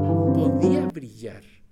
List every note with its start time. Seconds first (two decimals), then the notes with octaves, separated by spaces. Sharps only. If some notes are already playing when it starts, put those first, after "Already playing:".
Already playing: G2 D3
0.09 E3
0.27 C4
0.45 C4
0.63 F#3